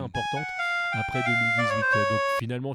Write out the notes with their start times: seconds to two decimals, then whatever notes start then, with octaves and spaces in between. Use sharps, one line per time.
0.15 G#5
0.36 F#5
0.58 F5
0.92 G5
1.14 E5
1.25 F5
1.58 D5
1.70 C#5
1.81 C5
1.92 C#5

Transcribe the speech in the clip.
hmm. importante après 2018. Donc finalement,